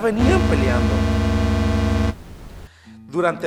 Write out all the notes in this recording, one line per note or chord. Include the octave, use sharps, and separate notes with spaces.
C#2 F#2 A3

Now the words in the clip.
venían peleando. Durante